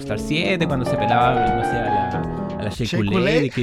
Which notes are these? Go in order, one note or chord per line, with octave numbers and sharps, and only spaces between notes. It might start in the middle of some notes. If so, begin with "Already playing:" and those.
Already playing: C#3
A3
F3
F2
C3 D5
G#5
A#3 F#5
F5
F3 F#5
D2 G5
B2 G#5
E2
G3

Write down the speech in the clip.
Star 7, cuando se pelaba, no sé, a la, a la que